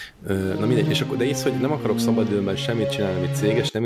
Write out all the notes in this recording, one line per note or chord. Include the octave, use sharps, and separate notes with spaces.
D#3 D#4
C#3 C#4
C3 C4
A#2 A#3
C#3 C#4
C#3 C#4
D#3 D#4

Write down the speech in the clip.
Na mindegy, és akkor, de ész, hogy nem akarok szabadidőben semmit csinálni, amit céges, nem